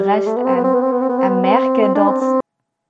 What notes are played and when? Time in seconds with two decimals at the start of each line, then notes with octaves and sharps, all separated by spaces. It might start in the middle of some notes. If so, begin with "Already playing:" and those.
Already playing: G3
0.27 A3
0.37 B3
0.45 C4
0.55 B3
0.64 C4
0.74 B3
0.82 C4
0.92 B3
1.01 C4
1.10 B3
1.18 C4
1.28 B3
1.44 C4
1.82 C4
1.95 D4
2.08 C4
2.22 C4